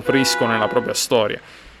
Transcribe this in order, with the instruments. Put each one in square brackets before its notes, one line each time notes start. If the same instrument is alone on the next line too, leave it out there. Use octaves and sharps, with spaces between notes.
[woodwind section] C#4 F4 F#4 B4